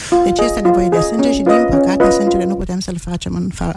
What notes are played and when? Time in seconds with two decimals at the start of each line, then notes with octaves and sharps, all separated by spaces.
0.12 F4
0.39 G#4 D#5
0.65 F4
0.92 G#4 D#5
1.19 C#4
1.46 F4 B4 D#5
1.73 C#4
2.00 F4 B4 D#5
2.27 F4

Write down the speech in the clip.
Deci este nevoie de sânge și, din păcate, sângele nu putem să-l facem în, fa-